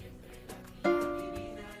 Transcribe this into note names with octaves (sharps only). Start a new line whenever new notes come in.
D4 F4 F5